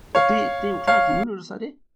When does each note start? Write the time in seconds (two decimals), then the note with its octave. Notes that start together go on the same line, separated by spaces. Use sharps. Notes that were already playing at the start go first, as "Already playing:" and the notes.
0.15 C#5 F5
0.87 C#5 F5